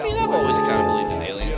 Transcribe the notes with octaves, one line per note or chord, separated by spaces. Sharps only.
D2 G#4 A5